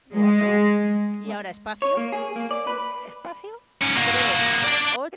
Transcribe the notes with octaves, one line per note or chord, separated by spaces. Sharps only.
G#3
C#5
A#3
G#4
A#3
D5
B4
G#2 C#4
A#3 F#4
D4 D5